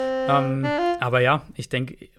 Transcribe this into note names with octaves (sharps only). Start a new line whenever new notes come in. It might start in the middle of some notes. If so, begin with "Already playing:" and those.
Already playing: C4
D4
F4